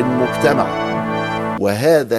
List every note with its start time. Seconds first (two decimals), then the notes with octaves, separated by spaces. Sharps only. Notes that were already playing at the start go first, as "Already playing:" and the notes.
Already playing: A2 E3 A3 D4
0.17 G5
0.62 F#5
1.06 G5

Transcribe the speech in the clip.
المجتمع. وهذا